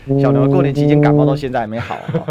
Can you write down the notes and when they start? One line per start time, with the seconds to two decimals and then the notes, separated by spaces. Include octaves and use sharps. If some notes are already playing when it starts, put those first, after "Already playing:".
0.09 C#3
0.76 D3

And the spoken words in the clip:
小牛过年期间感冒到现在还没好，